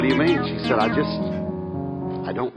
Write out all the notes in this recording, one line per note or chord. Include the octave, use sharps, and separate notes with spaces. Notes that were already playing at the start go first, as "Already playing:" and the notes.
Already playing: E2 D#4
B2 E4
C#4
G#3 B3
A#3 D#4
A#3
E2 G#3
F#2
F#2
C#3
F#3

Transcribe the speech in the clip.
do you mean? She said, I just, I don't